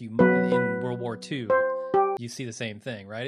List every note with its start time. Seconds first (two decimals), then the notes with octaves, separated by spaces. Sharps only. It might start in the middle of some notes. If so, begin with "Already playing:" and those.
0.19 F#3 B3 B4
0.52 B4
1.50 C5
1.94 G4